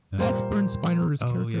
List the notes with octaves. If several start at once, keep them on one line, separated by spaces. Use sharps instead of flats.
A#2 G3 A#3 C5